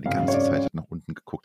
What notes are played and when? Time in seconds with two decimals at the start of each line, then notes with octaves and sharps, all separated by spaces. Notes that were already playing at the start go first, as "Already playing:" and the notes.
0.05 G#1 F#2 C#3 F5
0.28 C#5
0.34 D5